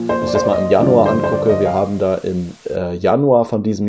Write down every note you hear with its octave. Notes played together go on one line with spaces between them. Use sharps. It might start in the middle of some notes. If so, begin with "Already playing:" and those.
Already playing: A#2 F3
C5
D5
C5
D5
D#5
G2 D3 F3 D5
C5
C5
D5
D#5
F5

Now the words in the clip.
Wenn ich das mal im Januar angucke, wir haben da im äh, Januar von diesem